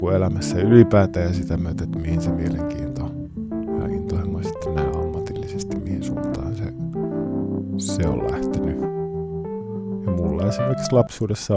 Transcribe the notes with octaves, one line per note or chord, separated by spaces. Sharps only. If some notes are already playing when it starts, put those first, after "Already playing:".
Already playing: E4
D3
A3
A3 D4
E4
G2 G4
G3 E4
C3
E2
G3
E3 C4
A3
A2
E3
C2 E4
D4
E3
D4
C2 C4
C2
E2 D4
C3
C3
E2
C2
A3
A3 E4
A3 G4
G3
G2
G2
E3
E2 A4
C5
E2
G4
E2 G4
E2
A2
A2
A2
G3
G3 E4
D4
D2 C4
C3 D4
D2 D4
C3 E4
C2
C2
E3
A3 G4
E4
G2 D4
G2 C4
G2
G2
G3
G2 D4
G2 A4
D2 G4
G3 C4
G3 D4
D2 E4
E3 G4
E2
E2
E2
G3 A4
A2
G3
G3
G2 C5
G3
G3 D5
E5
G3
D5
D3 E5
E5